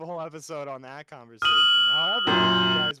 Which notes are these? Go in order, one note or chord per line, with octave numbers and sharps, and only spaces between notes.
D#6 F6 D#7 F#7
F#2 A#2 G6